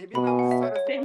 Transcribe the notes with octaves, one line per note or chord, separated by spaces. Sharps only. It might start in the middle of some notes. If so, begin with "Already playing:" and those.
B2 B5
G#5
F#5
E5
C#5
C#5
C#5